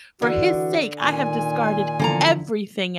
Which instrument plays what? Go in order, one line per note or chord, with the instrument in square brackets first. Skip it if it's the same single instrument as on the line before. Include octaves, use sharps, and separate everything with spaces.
[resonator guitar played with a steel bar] D3 [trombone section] E3 F#4
[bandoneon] A#2 G#5 [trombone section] D#3
[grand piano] D3 E3 F3 [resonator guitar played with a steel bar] A#3 A4 A#5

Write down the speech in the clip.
For his sake, I have discarded everything